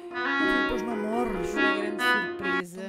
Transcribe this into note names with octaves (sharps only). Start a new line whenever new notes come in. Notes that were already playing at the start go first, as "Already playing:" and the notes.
Already playing: F4
B3 F4
C#4
D#4 F#4
F#4 A#4
G#4 B4
F#4 A#4
F4 G#4
C#4 D#4 F#4
F4
B3 F4
F4
C#4 F4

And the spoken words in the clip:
Tu uma, depois não morres. Uma grande surpresa.